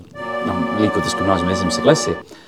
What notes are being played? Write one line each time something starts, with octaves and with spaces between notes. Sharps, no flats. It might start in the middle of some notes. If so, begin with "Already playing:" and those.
A#2 F#3 D5